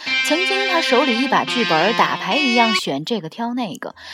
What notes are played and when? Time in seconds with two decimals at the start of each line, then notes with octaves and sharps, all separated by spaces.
0.07 C4
1.48 F3
2.32 F#4